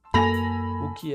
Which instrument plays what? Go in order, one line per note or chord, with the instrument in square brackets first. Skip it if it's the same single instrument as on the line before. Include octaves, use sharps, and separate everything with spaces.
[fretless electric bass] F#2 A#3 [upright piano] A4 G#5 [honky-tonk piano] B5 A#6 F7